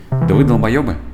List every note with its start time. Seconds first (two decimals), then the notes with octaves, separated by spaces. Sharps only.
0.12 C3
0.21 E3
0.33 D2 D3